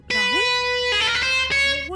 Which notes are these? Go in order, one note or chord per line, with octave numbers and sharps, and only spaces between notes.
B4
G#4
A4
A#4
B4
C5
C#5